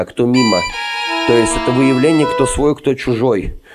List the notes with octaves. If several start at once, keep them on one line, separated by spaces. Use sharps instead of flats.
B5 D7
A#4 G#5
E4
A#3
E5
B4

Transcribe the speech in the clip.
а кто мимо. То есть это выявление, кто свой, кто чужой.